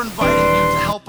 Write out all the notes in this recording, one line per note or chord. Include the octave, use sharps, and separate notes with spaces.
D#1 E3 G3 C4 D4 B4 C6